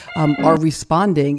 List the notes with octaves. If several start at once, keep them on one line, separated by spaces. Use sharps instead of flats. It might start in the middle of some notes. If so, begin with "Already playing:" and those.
F5
E3 G#3 C#4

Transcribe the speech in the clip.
um, are responding.